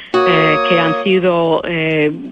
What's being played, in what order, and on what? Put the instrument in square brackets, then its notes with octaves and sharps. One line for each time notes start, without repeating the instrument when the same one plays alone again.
[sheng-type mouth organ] A#3 C#5 [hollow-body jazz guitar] F#4 [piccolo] D#6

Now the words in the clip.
eh, que han sido, eh,